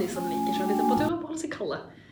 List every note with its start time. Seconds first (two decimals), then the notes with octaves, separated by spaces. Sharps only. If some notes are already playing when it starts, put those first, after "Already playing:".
0.16 A3 C#4 F4 G#5
0.53 A3 D4 F#4
0.66 G5
0.77 G#5
0.89 A3 D4 F4 A5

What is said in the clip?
de som liker kjølige temperaturer, beholder seg kalde.